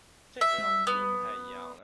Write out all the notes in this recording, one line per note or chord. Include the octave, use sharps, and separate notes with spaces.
E5
B3